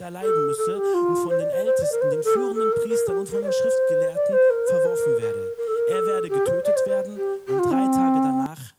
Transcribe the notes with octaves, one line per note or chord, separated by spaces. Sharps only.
A4
A4
G4
F4
C5
D5
C5
C5
D5
A#4
C5
A#4
A4
G4
A4
A#4
A#4
G4
A#4
D5
C5
D5
C5
A#4
C5
A#4
A#4
A#4
A4
A#4
A4
G4
C5
D5
C5
C5
G4
G4
F4
C4